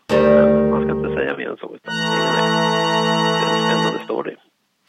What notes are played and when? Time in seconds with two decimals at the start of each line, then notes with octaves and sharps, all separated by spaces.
0.09 D2 D#3 G3
1.87 E3 A3 A#5 F#6